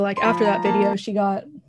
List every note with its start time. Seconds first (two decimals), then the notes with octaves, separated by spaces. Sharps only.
0.17 C6
0.25 F3 B5
0.45 A#5
0.65 A#3 A5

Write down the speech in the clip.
Like after that video, she got